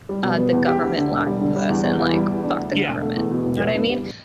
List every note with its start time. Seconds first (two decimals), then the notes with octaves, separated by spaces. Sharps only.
0.09 G3
0.23 B2
0.38 B3
0.52 E2
0.68 G4
0.82 D2
0.97 D3
1.11 E1
1.27 G3
1.41 D3
1.56 G3
1.70 E2
1.84 E2
2.00 E3
2.13 G3
2.28 E2
2.43 D4
2.58 D2
2.72 D3
2.88 E1
3.02 A3
3.16 E2
3.31 B2
3.46 E1
3.60 B3
3.74 G2
3.90 G3